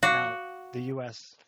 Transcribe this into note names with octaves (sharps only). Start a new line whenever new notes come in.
F#4 F5 D6